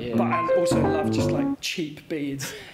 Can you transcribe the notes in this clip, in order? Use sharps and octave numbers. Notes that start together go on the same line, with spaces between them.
A#2
C6
C5
F#1
G4
A2
G1
C#4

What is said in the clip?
Yeah. But I also love just like cheap beads,